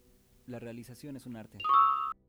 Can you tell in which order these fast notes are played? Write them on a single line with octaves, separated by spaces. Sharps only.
F7 D#6 C#6 E6